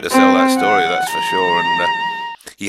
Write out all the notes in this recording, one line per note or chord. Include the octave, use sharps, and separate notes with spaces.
C4
F#5
A#5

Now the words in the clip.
to sell that story. That's for sure. And uh, he